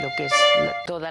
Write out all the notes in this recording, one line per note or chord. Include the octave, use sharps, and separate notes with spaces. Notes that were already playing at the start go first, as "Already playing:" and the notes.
Already playing: F5
D5